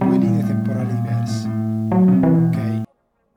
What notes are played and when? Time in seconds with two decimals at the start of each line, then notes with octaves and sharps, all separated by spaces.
0.01 C3 G3
0.23 A#2
0.43 A2
0.64 A2
0.79 B2
0.86 A#2
1.07 A#2
1.27 A2
1.45 A2
1.92 F#3
2.08 C#3
2.12 C3
2.23 E3
2.34 B2
2.54 A2